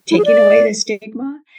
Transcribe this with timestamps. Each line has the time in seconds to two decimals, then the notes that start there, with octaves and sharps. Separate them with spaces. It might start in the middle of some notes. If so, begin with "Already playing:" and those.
0.11 E4
0.18 G#4
0.25 D5